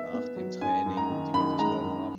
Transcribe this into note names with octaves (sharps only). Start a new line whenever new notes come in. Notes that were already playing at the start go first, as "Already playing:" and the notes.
Already playing: B3 E5
B3
F#3
F#2 G#5
F#2
A#5
D#3
F#2 B5
G#3 A#5
F#2